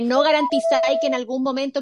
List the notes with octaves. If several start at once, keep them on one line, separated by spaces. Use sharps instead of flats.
D#5
D#5
B5
E5
E5